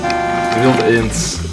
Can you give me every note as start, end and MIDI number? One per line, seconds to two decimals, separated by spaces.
0.03 0.88 47
0.03 0.88 65
0.03 0.88 77
0.03 0.88 79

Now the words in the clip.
De wilde eend.